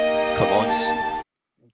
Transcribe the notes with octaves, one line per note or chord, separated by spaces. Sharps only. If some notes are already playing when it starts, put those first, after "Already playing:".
Already playing: A#3 D#4 G4 D#5
A5